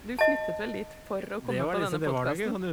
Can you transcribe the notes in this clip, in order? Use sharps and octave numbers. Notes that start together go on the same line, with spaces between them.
D#5 A5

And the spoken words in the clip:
Du flyttet vel dit for å komme på liksom, denne det var nok en sånn